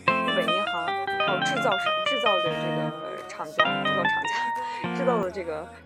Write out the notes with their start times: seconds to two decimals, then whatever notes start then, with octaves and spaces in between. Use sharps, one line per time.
0.08 F3 A3 C4 C5
0.28 D5
0.48 D#5
0.67 F5
0.88 G4
1.07 G4
1.20 D#5
1.27 D3 F3 A3 C4 F5
1.42 G5
1.57 F5
1.72 F5
1.86 D#5
2.06 D5
2.26 D#5
2.46 D#3 A#3
3.60 D#5
3.65 D3 G3 C4 F5
3.85 D#5
4.05 A5
4.25 A#5
4.84 F3 A#3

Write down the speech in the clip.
日本银行，还有制造商、制造的这个厂家，制造厂家制造的这个